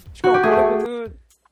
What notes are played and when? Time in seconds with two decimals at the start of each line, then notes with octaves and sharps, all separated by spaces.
0.24 F#4
0.34 G4
0.43 A3 G#4